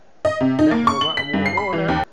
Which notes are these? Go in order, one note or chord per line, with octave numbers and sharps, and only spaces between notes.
D#5
C3
D#4
A#3
C#6
F#7
B6
G2
C7
B5
E3
D#2